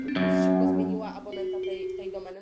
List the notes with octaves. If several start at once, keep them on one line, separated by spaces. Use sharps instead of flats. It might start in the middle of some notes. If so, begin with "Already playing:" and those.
Already playing: B3 C4
D4
F#2
F#4
G4